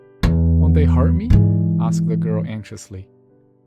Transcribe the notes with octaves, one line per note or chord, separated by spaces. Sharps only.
E2
G#2 E3